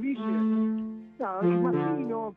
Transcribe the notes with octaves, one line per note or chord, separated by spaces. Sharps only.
A3
F3
D3